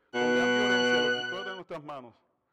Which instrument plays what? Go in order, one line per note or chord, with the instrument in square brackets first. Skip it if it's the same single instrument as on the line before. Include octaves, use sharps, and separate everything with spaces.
[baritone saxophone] B2 [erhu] F#6